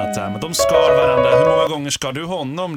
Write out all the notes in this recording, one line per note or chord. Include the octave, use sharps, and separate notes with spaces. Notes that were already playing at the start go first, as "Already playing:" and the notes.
Already playing: D#5 F#5
C#5 E5
B4 D#5
B4 D#5
B4
C#5
B4 D#5
C#5